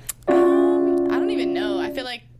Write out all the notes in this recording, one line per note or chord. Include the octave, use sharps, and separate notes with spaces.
C#4 F4 F#4 D5 E5